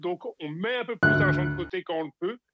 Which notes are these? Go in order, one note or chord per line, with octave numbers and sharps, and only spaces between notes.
D2 F#6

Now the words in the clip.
Donc, on met un peu plus d'argent de côté quand on le peut.